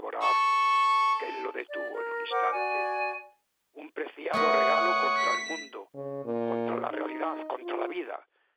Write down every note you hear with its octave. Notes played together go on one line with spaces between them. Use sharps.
A4 C#6
D5
A#4
A#4 C5 F#5 D6
F#4 D5 G#5
A3 B3 A#4 C#5 F#5 C#6 D#6
B6
C#3
A#2
D#4
F4